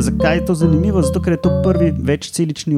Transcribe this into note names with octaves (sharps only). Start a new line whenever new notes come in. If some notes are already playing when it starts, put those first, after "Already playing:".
Already playing: D2 D3 F#3 A3
C5
E2 C3 E3 G3 B4
C5
E2 C#3 F#3 C#5
D5
D5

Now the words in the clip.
Zakaj je to zanimivo? Zato, ker je to prvi večcelični